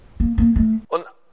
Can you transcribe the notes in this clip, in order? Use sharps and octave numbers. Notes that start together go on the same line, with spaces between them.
A#3
A#3
A3